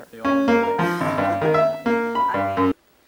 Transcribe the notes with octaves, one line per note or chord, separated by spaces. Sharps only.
C#4
A#3
A#4
F3
G#1
G2
D#3
E5
A#3
B5
G2
F#2